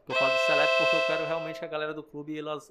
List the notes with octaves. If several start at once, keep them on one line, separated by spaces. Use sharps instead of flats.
C5 E5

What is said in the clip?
Que eu falo de seleto porque eu quero realmente que a galera do clube elas